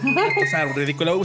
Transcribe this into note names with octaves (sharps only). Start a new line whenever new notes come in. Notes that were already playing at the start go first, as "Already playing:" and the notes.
D#7
C7
C7
A#6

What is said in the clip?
o sea, ridículo.